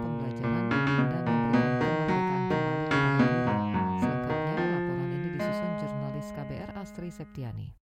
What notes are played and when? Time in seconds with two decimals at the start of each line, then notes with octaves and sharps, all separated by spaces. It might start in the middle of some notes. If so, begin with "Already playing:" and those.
Already playing: A#2
0.44 A#2
0.71 C#3
0.87 C#3
0.98 B2
1.26 A#2
1.53 B2
1.81 D#3
2.08 F#3
2.50 D#3
2.91 C#3
3.19 B2
3.47 G#2
3.74 F#2
4.02 B2
4.30 D#3
4.57 F3
5.39 G#3